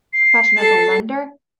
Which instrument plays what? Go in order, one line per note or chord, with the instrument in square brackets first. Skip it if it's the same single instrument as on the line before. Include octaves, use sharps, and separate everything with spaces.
[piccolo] C7
[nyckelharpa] A4 A5